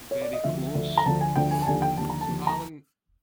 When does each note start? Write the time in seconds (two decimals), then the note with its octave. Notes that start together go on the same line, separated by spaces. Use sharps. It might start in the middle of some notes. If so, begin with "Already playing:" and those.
0.11 C#5
0.21 D5
0.33 D#5
0.44 D2 D3 F3 E5
0.75 D2 D3 F3
0.97 A#5
1.06 D2 D3 F3 A5
1.21 G#5
1.36 D2 D3 F3 G5
1.51 G#5
1.62 A5
1.67 D#2 D3 F3 G#5
1.82 G5
1.97 D#2 D3 F3 A5
2.10 A#5
2.21 A5
2.28 D#2 D3 F3
2.47 A#5